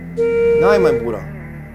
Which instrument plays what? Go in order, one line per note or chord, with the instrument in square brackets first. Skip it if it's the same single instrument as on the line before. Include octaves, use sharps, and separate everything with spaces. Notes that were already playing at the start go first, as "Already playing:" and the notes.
[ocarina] A#4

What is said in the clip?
Nein, mein Bruder.